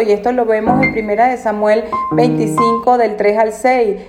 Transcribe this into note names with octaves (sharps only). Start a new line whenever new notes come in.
G#1
C7
C6
D#3
C6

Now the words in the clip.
Y esto lo vemos en primera de Samuel 25 del 3 al 6.